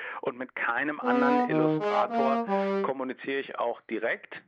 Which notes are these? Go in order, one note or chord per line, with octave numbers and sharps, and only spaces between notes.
B3
D#3
G#3
A#3
G3